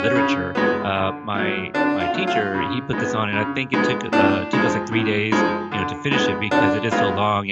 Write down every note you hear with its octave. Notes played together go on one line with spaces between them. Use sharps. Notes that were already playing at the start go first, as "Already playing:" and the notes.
Already playing: C#4
C#3
G#3 B3
D3
F#3 A3
D3 D4
F4
F#3 A3
F4
C#3
G#3 B3
C#3
G#3 B3
A2 D4
F3 G#3
A2
F3 G#3
D3
G#3 B3
D3 D4
G#3 B3 F4